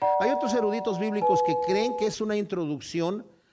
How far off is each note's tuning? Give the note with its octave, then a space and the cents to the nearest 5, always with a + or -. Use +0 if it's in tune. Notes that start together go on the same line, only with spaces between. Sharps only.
D5 +0 F#5 +25 A#5 +40
B4 +0 G#5 +40